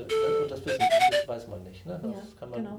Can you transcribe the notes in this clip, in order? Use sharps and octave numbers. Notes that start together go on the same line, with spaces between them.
A4
C5
F#5
E5
F#5
D5